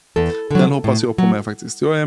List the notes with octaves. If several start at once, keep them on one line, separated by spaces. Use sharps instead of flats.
E2 A4
D3 F#3
A2
F#3